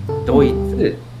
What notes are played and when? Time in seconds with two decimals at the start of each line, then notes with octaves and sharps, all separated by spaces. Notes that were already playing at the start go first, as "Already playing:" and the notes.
Already playing: G2
0.09 C#3 A4
0.25 D2
0.41 G3 G4